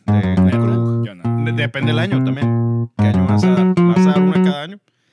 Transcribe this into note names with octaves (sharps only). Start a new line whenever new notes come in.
G#2
F#2
F#2
A#2
A#2
A#2
C3
A#2
G#2
F#2
G#2
F#3
F#3
F3
F#3
F#3
F#3